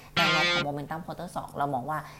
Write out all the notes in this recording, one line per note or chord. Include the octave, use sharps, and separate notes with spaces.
G3
F3